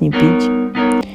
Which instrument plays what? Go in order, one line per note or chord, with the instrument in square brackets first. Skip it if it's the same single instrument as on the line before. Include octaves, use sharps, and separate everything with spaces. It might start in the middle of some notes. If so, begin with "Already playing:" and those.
[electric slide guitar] B3 D#4 A#4 C#5
B3 D#4 A#4 C#5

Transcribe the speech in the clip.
ни пить.